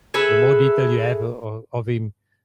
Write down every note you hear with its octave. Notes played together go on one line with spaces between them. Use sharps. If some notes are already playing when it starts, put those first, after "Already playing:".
G#4 A4 B4 E5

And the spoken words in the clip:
The more detail you have of, of him,